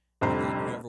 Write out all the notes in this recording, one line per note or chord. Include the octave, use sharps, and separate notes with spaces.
F1 F2 D3 G3 C5 A#5